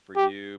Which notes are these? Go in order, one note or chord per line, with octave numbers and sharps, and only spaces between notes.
G4